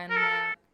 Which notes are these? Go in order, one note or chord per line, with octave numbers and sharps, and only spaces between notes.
A#4
A4